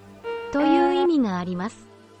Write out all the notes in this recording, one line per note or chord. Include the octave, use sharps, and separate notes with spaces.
A#4
C#4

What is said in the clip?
という意味があります。